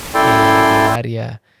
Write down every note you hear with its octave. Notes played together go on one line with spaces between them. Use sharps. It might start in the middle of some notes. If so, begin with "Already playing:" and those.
F#2 E4 A4 D5 G5 C6